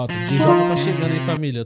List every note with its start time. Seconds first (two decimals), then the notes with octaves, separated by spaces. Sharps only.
0.10 F3
0.29 F#3
0.39 D#4
0.47 F3 F4
0.76 C#3
0.84 D#3
0.91 C#3
1.05 C3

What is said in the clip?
DJ tá chegando, hein, família?